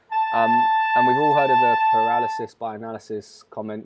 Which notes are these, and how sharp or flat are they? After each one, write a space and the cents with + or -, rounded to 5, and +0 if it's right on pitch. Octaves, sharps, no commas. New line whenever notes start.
A5 +0